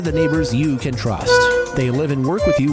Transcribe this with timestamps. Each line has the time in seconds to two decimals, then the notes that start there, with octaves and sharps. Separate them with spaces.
0.11 B4
1.25 B4
2.38 D5